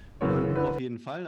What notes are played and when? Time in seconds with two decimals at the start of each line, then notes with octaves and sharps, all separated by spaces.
0.21 F#2 C#3 E3 C#5
0.56 D3 B4